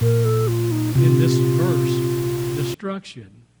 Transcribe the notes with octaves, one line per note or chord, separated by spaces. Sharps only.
A#2 A#4
A4
F4
D#4
C3 F4